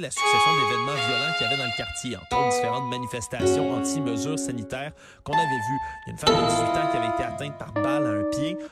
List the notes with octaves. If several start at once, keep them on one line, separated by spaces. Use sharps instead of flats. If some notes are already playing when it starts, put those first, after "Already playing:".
G#4 C#6
F5
B3
C#4 F#4 G#4
A5
E4 F4 A4 D#5
D#4 D5